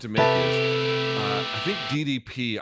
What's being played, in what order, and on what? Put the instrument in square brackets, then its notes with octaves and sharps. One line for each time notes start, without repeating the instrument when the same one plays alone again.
[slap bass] C3 [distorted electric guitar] A3 G4 [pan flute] A4 [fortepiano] B4 E5 A5